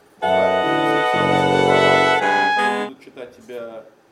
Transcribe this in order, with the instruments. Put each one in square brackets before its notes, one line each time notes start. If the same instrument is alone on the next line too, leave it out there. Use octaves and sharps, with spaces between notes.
[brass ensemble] F#2 E5 [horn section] A4 B4 F#5 [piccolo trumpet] D#5
[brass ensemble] A1 D3 E4
F#1
[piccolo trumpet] E5
[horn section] G2 G#3 B4 [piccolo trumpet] G#5
[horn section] G#3 B3